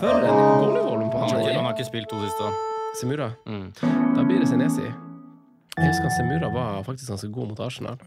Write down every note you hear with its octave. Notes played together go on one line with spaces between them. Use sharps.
E2 A3 A#3 C5 D5 D#5
C#3 G#3 D#4
A3
A4
E3 A3 B3 C#4
F2 E3 F#5 A6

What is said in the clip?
For en goal involvement på Han har, han han! har ikke spilt to siste. da. Semura. Mm. Da blir det Senesi. Jeg husker Semura var faktisk ganske god mot Arsenal.